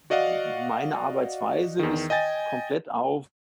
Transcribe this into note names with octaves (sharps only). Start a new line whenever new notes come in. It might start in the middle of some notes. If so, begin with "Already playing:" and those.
F#4 D5 D#5 F5 F#5
E2 D#3
D#5 G5 G#5 A6